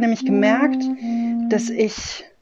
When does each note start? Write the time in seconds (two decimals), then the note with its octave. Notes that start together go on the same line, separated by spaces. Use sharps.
0.20 C4
1.00 A#3